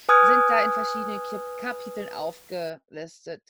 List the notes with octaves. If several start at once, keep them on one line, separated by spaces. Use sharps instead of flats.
B4 G#5 D#6 F6 F#6 G#6